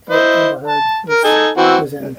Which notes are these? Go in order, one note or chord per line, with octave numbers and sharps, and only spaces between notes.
E4 C5 D#5
A5
A#4
D#4 A4 G#5
E3 C4 F#4